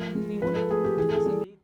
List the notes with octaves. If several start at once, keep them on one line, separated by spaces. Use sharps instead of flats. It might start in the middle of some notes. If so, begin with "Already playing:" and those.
Already playing: F3 A3 A#4
G#3
F3 B4
A4
A3 G#4
G4
E3 G#4
A4
G#4
G3